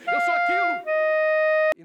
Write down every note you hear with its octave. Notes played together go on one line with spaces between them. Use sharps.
F5
D#5